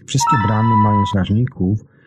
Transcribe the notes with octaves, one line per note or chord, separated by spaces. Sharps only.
A#5
E6
A6
B5